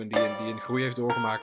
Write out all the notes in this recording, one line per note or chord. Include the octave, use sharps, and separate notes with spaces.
G3 D5
A#4